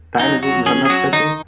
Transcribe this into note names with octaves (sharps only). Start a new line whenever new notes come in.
F#3 D#4
F#3 F#4
C#4 G#4
G#4
F#3 F#4
D#3 D#4